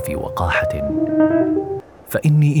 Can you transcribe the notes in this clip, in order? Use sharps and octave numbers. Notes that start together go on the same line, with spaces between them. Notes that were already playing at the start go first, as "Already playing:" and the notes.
Already playing: C5
D#5
D#4
E4
D#4
D#4
E4
F#4
G4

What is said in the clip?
في وقاحة. فإني